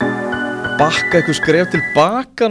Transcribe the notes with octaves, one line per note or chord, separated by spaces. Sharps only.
B2 G#3 D4 A6
F#6
F#6
A6
B6
A6
G#6
B6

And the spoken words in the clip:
að bakka eitthvað skref tilbaka